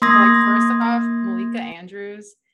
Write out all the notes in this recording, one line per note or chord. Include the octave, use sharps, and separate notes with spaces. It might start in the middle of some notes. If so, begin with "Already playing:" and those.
A#3 C6 D#6 G#6 A#6